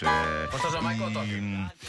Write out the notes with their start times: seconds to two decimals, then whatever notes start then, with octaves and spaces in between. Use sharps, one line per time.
0.04 C5 D5 G#5 B5
0.24 D5
0.60 B5